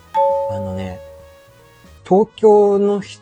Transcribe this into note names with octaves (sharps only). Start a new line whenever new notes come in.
C#5 A5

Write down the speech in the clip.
あのね、東京の